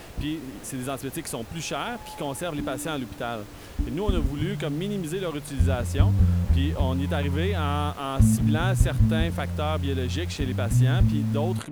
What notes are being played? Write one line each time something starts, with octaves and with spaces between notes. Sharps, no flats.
E4
D4
D4
C4
B3
C4
D3
F2
F2
G2
F2
E2
F2
A2
A2
B2
C3
A2
F2
G2
B2
A2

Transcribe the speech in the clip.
Puis c'est des antibiotiques qui sont plus chers qui conservent les patients à l'hôpital. Nous, on a voulu comme minimiser leur utilisation. Puis on y est arrivé en, ciblant certains facteurs biologiques chez les patients, puis d'autres